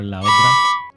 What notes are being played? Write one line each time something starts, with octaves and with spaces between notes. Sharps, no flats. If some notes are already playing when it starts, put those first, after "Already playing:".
B5 C#6 D6